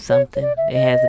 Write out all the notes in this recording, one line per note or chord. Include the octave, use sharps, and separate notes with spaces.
C#5
C#5
D5
E5
D#5